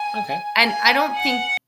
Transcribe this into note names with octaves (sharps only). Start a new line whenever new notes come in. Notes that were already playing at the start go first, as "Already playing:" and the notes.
Already playing: G#5
G#5
F#5